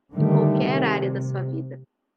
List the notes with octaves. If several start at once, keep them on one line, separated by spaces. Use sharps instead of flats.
D3 D#3 G3 A3
C3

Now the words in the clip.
em qualquer área da sua vida.